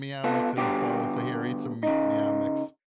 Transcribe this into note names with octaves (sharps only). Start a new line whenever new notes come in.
B3 F4 A4
D3 G3 B3 F#4 G4
C#3 D#4